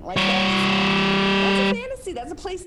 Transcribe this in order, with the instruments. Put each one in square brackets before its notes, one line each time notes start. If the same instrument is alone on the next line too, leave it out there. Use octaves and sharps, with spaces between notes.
[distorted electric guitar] G3 C#5